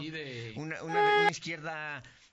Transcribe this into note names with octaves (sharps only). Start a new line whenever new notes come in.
G#4